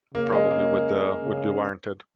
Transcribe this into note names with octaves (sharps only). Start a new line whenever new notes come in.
C#3 A#3
G#3
A#3
C#3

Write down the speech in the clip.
probably would uh, would be warranted.